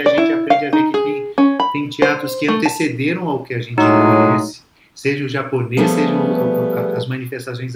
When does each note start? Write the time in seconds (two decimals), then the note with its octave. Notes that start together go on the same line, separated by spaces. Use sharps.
0.06 D5
0.18 E4
0.50 F5
0.73 D#4
0.94 G#4
1.38 C#4
1.60 B5
2.02 C5
2.48 A3
2.65 A5
3.78 A2 F#3 G#3 D#4
5.77 F3 G3 A3 B3 G#4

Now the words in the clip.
a gente aprende a ver que tem tem teatros que antecederam ao que a gente conhece, seja o japonês, seja o, as manifestações